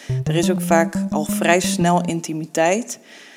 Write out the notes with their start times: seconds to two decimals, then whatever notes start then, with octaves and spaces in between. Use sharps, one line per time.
0.09 C3
0.26 D#3
0.43 G3
0.56 F3
0.70 G3
0.95 G3
1.12 G#3
1.29 G#3
1.64 G3
1.81 F3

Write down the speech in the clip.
Er is ook vaak al vrij snel intimiteit.